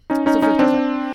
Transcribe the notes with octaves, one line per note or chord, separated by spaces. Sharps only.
C#4 D#4
C#4 D#4
C#4 D#4
C4 D4